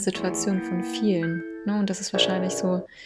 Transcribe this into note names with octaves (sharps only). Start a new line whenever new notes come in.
E2 E3 F3 A3
A#3 B3 E4 G5
A4 G6
A#1 D3 C#4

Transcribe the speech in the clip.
Situation von vielen. Ne? Und das ist wahrscheinlich so